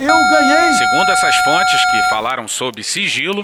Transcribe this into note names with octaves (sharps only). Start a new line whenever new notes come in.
F#5 F6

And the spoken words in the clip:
Eu ganhei! Segundo essas fontes que falaram sob sigilo.